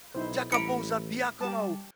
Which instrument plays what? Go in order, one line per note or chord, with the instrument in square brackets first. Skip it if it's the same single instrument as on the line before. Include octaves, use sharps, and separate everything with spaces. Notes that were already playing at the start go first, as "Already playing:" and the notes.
[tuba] B1 [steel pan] D#4 E4 C5
[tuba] A1 [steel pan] E4 A#5 B5 [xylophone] C#7 D7
[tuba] G3 [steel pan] G4 A5